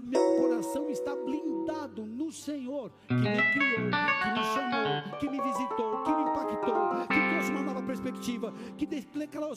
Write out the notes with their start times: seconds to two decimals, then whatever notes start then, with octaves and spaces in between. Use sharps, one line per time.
0.15 E4 F#4 B4 C#5 A#5
3.10 B2
3.25 G#3
3.38 E5
3.60 C#5
3.77 B1
3.93 D4
4.08 C#5
4.21 F#4
4.37 A3
4.56 F#4
4.72 C#4
4.85 D3
5.13 D5
5.27 G5
5.39 C#5
5.55 B5
5.70 A4
5.92 C4
6.06 D#4
6.26 A#5
6.44 G#4
6.62 G3
6.75 F4
6.91 C4
7.10 G3 C4 F4 G4 A4 C5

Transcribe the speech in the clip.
meu coração está blindado no Senhor, que me criou, que me chamou, que me visitou, que me impactou, que trouxe uma nova perspectiva, que declarou